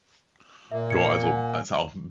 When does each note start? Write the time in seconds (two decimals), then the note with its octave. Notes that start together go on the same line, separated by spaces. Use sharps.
0.72 A#2 A#3 E5
0.90 G#6 C#7
1.24 F#5 G#5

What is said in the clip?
Ja, also, also, auch,